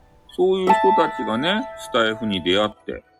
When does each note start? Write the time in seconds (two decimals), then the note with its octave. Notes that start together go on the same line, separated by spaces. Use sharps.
0.67 E5 A5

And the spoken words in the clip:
そういう人たちがね、スタイフに出会って、